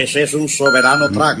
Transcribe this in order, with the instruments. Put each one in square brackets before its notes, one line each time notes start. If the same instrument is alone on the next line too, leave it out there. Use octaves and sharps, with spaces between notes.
[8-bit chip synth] F6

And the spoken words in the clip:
Ese es un soberano trago.